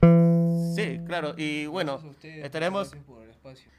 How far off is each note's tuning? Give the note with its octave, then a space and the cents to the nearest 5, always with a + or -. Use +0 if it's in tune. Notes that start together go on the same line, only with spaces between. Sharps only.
E3 +40